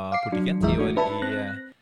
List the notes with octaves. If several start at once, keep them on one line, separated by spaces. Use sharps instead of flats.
F5 D6 C7
F#3 D4
A1 F2 E3 G#3 E5
A3 D4 F#4
D4 B4 E5 A5 B5
C4 F#6 A#6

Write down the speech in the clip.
politikken, ti år i eh,